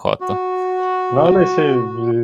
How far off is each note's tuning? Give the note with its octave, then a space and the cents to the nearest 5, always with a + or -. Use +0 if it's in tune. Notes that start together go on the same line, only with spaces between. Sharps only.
F#4 -5